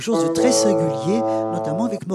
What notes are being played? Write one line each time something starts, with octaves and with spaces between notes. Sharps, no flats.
E3
A2